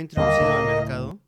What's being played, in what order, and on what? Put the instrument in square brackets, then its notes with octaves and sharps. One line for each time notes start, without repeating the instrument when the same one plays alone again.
[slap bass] D#2 D3 G3 [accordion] A#3 D#5
[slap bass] C#2 A2